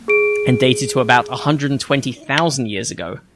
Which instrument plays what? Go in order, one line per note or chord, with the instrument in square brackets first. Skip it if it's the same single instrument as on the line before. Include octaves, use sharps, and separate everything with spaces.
[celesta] G#4 D7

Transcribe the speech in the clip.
and dated to about 120,000 years ago.